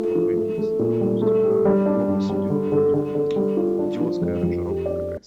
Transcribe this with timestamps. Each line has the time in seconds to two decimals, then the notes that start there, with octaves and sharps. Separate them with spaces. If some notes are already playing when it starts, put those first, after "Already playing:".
Already playing: A3 F4
0.15 F3
0.36 A3
0.58 A3
0.79 A#2
1.01 G3
1.22 A3
1.43 G4
1.65 G3
1.86 D4
2.08 G2
2.29 G3
2.50 D3
2.72 D3
2.93 D3
3.15 D3
3.36 G3
3.57 F4
3.79 D4
4.00 F3
4.22 F2
4.43 F2
4.65 G4
4.86 D5